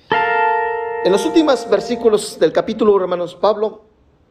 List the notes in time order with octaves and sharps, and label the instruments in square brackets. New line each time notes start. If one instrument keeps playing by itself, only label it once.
[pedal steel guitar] A4 A#4 F5 A5